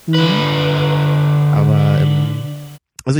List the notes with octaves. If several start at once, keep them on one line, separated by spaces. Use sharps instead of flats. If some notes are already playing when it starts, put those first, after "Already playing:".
D3 B4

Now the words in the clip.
Mhm. Aber, ähm, also